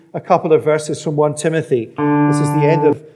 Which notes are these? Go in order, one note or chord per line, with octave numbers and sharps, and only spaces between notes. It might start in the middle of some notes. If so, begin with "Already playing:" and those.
D3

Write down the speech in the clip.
a couple of verses from 1 Timothy. This is the end of